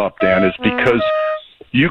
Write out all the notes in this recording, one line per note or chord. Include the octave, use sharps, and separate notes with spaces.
E5
B3
D#5